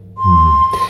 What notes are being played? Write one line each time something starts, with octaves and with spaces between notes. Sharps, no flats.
C6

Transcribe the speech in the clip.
Mm.